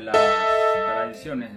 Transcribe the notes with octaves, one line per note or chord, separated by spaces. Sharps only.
A4 D#5 E5